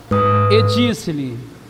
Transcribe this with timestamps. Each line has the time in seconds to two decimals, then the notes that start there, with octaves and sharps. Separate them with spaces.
0.11 G#2 B4 D#6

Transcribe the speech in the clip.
e disse-lhe: